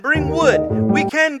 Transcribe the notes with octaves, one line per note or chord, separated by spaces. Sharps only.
D#2
A#4
D#3
D#5
A2
G3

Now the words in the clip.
bring wood. We can